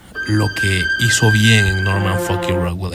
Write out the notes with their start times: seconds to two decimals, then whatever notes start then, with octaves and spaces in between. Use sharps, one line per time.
0.17 G6
1.97 F3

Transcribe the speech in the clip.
lo que hizo bien en Norman fucking Rockwell.